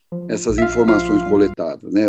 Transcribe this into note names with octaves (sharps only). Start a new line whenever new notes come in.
F3
A#1
E5
F4 F5
F3 F4 F5
G2